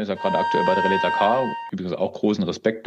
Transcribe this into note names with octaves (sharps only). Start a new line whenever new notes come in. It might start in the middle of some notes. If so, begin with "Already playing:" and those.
A#5 G6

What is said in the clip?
Ist ja gerade aktuell bei der Rallye Dakar. Übrigens auch großen Respekt.